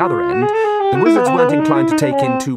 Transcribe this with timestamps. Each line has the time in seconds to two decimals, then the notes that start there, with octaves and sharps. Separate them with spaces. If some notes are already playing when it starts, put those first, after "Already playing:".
Already playing: F4
0.32 F#4
0.42 G#4
0.54 A4
0.64 G#4
0.80 G4
0.96 F#4
1.06 E4
1.17 B3
1.27 C4
1.38 B3
1.49 D4
1.60 D#4
1.75 E4
1.91 D#4
2.01 D4
2.12 C#4
2.23 C4